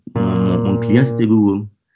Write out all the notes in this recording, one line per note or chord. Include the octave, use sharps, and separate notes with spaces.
A#2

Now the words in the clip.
Mon, mon, mon client, c'était Google.